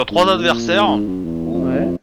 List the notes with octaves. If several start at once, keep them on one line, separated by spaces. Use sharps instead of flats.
G#2
A2
B2
A#2
A2
G#2
F#2
E2
F2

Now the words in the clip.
as trois adversaires aux, Ouais.